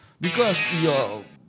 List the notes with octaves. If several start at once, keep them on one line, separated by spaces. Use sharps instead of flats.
E3
B2
D3
G#3
B2